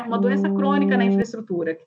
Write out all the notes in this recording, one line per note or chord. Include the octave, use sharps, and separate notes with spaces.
G3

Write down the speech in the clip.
Uma doença crônica na infraestrutura.